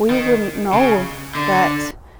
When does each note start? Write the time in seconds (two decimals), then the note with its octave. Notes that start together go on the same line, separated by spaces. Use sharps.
0.10 D#3
0.73 C#3
1.35 D3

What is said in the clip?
we wouldn't know that